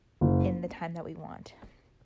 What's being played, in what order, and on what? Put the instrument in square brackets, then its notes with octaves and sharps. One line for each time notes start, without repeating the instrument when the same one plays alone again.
[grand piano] F#1